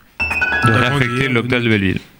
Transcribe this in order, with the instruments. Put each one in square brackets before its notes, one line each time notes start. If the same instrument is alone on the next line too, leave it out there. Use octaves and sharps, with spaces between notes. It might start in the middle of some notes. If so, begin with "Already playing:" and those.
[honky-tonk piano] E7
D#7
F#6
G#6
E6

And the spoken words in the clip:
De réaffecter l'hôpital de Belleville.